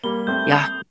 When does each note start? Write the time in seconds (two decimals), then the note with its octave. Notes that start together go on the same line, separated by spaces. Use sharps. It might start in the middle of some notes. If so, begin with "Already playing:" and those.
0.03 G3 A#3 G7
0.27 A3 C4 G6
0.52 D#6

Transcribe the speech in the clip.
ja,